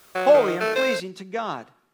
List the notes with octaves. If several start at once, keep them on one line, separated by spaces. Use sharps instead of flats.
F#3
D#3
A3
C5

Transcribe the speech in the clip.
holy and pleasing to God.